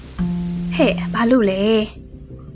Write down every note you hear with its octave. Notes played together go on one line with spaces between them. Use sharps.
F3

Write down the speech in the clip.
ဟဲ့ဘာလို့လဲ